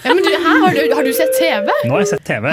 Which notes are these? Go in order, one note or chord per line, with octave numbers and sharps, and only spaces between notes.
F4
G4
F4
D#4
A#4
C5
A#4
C5
D5
G#4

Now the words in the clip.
Ja, men du, hæ, har, du, har du sett TV? Nå har jeg sett TV.